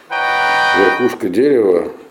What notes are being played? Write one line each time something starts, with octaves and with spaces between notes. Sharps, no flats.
B4 C#5 D#5 F#5 G5 A#5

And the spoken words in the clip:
Верхушка дерева